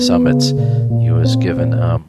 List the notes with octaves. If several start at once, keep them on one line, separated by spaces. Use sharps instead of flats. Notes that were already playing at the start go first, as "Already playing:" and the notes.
Already playing: B3
C#3
A#2
A#2
C4
A#2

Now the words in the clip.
summits. He was given um,